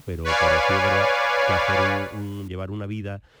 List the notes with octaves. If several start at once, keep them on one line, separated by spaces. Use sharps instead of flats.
B4 C#5 D5 F5 G#5